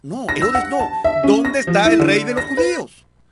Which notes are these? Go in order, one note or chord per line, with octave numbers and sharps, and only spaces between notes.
A#6
E6
F#5
A5
E5
C#4
A#6
F3
E4
D3
A#6
B4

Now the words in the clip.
No, Herodes no. ¿Dónde está el rey de los judíos?